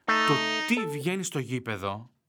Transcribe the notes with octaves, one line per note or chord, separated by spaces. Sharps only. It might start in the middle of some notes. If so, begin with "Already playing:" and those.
A3 D#4
A4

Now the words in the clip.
Το τι βγαίνει στο γήπεδο